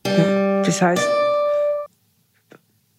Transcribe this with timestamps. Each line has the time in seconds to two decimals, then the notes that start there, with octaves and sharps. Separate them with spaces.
0.05 G3
0.96 D5